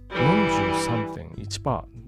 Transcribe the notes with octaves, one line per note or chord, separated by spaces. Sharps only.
E3 G3